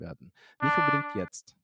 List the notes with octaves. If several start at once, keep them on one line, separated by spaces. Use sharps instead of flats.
D4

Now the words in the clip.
werden. Nicht unbedingt jetzt.